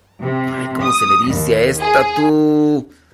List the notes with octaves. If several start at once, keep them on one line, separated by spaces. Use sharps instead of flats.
C3
D#6
D#2
G#4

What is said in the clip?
ay, ¿cómo se le dice a esta tú?